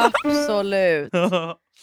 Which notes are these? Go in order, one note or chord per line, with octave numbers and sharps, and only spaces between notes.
D4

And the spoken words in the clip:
absolut.